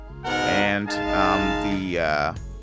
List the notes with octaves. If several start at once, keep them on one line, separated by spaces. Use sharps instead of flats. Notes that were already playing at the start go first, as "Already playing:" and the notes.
G#2 B2 A#4 F#5
G#3 D#4 F5 A5